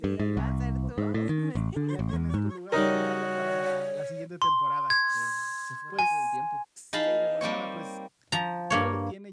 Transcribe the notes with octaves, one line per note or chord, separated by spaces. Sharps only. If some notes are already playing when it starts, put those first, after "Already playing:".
G2
G#2
C2
G#2
A2
D#3
A1
D3
A1
E2
G#2
C#3 G3 D#4 F#4 A#4 C#5
C6
G#6
G#5
D#4 G#4 F5 A5 B5
G3 A#3 C4 C#5
F3 A#5
G2 A#3 C#5